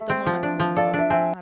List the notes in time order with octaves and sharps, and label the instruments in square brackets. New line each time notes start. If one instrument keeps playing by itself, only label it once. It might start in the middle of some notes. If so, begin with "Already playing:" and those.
Already playing: [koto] A3 [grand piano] E5
[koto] C4
F3
D4
F3
[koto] A4 [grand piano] D5 F5
[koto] D4
[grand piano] E5
[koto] C4 [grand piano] E5 G#5